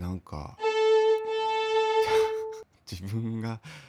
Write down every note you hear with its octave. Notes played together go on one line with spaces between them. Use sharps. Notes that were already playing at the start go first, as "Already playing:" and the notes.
A4
A4